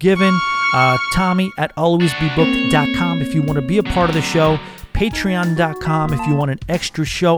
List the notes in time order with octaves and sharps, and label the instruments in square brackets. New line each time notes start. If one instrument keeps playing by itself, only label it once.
[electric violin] C#6 F6
[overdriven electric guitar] D4 F#4
[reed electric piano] A#3 C4 [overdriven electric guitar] C#5
[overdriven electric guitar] D3 F#3
[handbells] G#5
D#4
A6
F#4
E5
A#3
A5